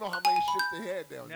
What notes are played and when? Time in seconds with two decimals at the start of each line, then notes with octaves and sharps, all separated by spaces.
0.13 F#6
0.25 G#5
0.36 G#5
0.48 B5
0.59 G6